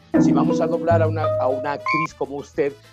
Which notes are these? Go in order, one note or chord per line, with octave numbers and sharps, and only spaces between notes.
D#3 F3 B3 C#4 D#4 E4
B4
G#2
D#5
C6 C#7 D7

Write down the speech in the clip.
Si vamos a doblar a una, a una actriz como usted,